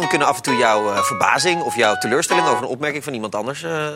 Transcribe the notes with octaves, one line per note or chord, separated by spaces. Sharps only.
F#4 A#5
A4 B4
C#5 C#6 D#6
G#5
F#5
F#4 G#4 B4 C#5